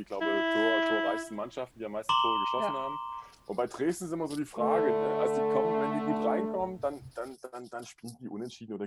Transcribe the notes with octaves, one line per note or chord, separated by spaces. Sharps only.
E4
A#5 C6 D6 E7 F#7 G7
D3 A3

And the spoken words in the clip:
ich glaube, Tor, torreichsten Mannschaften, die am meisten Tore geschossen ja. haben. Und bei Dresden ist immer so die Frage, ne? Also die kommen, wenn die gut reinkommen, dann, dann, dann, dann spielen die unentschieden oder